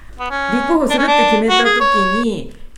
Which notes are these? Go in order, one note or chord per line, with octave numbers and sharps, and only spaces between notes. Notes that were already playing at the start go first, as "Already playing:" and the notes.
B3
C#4
D4
C#4
D4
F#4
G#4
C#5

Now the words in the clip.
立候補するって決めた時に